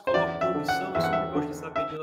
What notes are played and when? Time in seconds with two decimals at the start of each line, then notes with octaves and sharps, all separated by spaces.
0.07 C5
0.14 E2 D5
0.41 E5
0.55 D3
0.69 F#5
0.95 E2 E5
1.04 F#5
1.13 E5
1.35 D3
1.76 E5